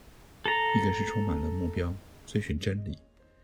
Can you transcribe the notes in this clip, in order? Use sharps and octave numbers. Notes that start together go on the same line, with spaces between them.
A4 A#5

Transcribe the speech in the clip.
一个是充满了目标，追寻真理，